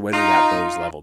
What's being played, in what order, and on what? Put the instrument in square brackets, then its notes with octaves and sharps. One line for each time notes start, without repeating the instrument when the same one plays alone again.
[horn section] D#4 [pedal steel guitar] F4